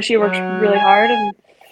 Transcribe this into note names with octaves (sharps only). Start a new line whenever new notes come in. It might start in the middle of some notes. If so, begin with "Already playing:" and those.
F#3
G#5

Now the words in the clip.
she worked really hard and